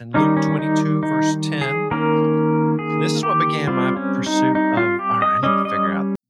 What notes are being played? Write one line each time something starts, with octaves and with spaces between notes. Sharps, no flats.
D#3 G3 C#4 D#4
C#4
D#4
D#4
G#4
D#3 A#3 C#4 A#4
G#4
G4
G3 C4 F4
C#4
D#4
D#4
F4
G4
D#5
G3 C#4 D#5
D#5